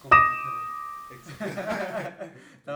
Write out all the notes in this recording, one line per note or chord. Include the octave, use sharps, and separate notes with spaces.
D6 D#6 A#6 E7